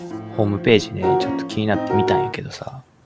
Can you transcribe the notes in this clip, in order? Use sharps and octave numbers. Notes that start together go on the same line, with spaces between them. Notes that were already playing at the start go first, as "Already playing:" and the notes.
Already playing: F3
A2
F3
F3
A2
F3 F#4 A#4
A#3 C#4
F3
A2
A2 C4 D#4
F#4 A#4
A2
F#4 A#4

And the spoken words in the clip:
ホームページね、ちょっと気になって見たんやけどさ、